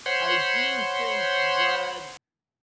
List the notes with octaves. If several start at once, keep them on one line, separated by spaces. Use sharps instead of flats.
C5 C#5 F#5 B5 C6